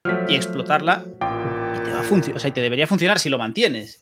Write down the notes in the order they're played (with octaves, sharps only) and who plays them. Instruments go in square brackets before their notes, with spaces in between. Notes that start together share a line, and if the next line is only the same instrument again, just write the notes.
[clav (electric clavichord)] F3 F#3 A3 [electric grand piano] F6 B6
[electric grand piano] A1 G5 D6 [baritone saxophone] A#2 [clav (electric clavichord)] F4